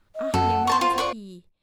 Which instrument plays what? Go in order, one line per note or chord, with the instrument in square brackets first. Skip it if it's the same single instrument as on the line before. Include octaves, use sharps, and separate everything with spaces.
[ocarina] D#5
[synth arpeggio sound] F#2 [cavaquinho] A4 [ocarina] F#5
[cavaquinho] C5 A5 C#6
[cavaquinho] F4 [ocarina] C5
[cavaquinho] D5 F#5 C#6